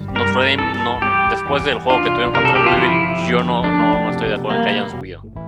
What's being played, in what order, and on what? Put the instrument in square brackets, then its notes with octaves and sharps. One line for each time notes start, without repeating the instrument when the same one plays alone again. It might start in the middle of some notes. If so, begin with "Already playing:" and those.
Already playing: [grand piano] G2
[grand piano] G2 [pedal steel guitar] A#4
[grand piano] E3 [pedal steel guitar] A4
[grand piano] G3 [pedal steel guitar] G4
[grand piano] E2
[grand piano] D4 [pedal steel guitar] F4
[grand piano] C3 [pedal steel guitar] A#4
[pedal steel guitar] A4
G4
F4
[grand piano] F3 [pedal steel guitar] E4
[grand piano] F2
[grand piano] A3 [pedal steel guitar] D4
[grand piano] C3
[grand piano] G3 [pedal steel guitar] A#3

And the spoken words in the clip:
Notre Dame, no, después del juego que tuvieron contra Louisville, yo no, no, no estoy de acuerdo en que hayan subido.